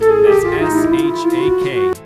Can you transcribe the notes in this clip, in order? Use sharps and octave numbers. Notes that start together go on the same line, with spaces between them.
A4
G#4
G4
F4
D#4
E4
F4
E4
F4
F#4
F#4